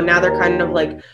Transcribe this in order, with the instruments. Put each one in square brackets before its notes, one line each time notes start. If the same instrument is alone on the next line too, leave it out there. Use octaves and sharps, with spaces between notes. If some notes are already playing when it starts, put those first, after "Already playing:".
Already playing: [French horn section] D#2 D#3 F#3
A#4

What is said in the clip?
Now they're kind of like